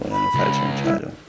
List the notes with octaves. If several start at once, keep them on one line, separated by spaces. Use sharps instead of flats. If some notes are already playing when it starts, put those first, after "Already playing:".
B5
C#2
E4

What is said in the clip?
oder eine falsche Entscheidung.